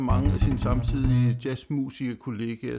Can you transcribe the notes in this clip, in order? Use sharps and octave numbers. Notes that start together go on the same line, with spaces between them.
F#2
F#2
G#2
F#2
G#2
A#2
A#2
B2